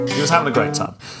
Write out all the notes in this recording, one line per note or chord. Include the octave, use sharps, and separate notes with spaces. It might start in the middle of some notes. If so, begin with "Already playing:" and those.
Already playing: B2 C#4
G3
A#3
D3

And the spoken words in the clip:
He was having a great time.